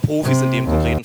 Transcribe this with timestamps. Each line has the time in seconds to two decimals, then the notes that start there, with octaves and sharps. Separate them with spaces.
0.23 C3
0.68 D#2